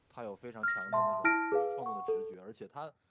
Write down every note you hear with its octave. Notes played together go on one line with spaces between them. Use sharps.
F6 A#6
E5 A5 C6
E4 A5 F6 A#6 D7
G#4 B4 F5
F#5 C#6
A4